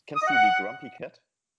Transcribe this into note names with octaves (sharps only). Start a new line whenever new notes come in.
D#6
D#5
F#5